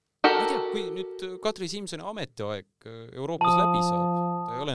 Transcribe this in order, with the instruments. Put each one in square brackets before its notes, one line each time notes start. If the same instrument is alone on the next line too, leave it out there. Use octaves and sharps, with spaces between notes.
[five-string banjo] F#4 G4 A4 A#4
[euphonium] F3 [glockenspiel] A5 D#6